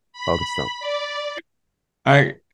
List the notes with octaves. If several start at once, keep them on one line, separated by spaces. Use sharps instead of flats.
B5
D5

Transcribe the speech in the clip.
川口さん。はい。